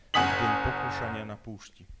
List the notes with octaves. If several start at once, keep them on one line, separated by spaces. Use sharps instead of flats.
F#1 F#5 G#5 D#6 B6 F#7